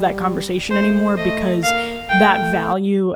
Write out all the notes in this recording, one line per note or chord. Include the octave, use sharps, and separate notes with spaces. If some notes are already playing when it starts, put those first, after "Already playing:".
Already playing: G3
A3 C5
A3 D#5
A#3 F5
A3 G5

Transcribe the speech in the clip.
that conversation anymore because that value